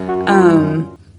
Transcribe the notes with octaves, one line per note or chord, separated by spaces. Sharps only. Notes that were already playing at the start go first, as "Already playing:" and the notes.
Already playing: F#2
F#4
F4
G2
F#2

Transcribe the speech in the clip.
Um,